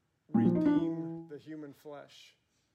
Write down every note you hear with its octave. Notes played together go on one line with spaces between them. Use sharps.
A#2
F3
D#4
D4
E3